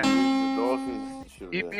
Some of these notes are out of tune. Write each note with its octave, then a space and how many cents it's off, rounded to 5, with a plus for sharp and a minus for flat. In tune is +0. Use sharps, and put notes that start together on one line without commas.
C4 +40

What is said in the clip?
Ravens e Dolphins. Deixa eu E, ver.